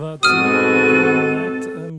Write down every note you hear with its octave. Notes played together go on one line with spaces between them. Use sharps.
G#2 B2 C4 F#4 A4 D#6 F6 D#7